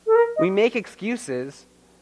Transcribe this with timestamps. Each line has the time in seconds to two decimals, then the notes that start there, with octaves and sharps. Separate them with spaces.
0.06 A4
0.15 A#4
0.36 D#5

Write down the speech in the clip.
We make excuses